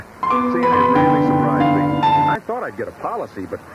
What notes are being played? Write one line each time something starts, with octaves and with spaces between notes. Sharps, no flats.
C6
B3 D6
B3 B5
C6
B5
D3 G5
D3
D3 F5
D3
A5